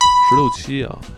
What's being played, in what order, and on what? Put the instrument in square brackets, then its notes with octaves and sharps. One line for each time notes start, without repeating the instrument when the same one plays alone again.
[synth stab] B5